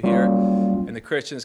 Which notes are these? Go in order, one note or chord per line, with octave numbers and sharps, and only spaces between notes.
F#3 G3 A#3 C#4 F4